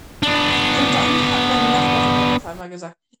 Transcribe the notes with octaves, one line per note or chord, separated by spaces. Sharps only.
B3 D4